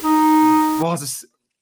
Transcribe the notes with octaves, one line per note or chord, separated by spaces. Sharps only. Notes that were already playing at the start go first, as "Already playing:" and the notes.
D#4